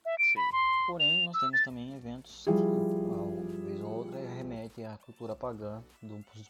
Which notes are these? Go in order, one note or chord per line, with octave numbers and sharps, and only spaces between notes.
E5
D7
B5
C6
F7
E6
A6
F3 G3 E4 G#4